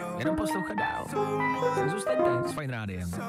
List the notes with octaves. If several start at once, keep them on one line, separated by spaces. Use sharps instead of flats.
D#4
A#5
A5
G#4
B5
B4
G4
D#5
F4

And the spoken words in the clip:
jenom poslouchat dál. Tak zůstaňte s Fine Rádiem.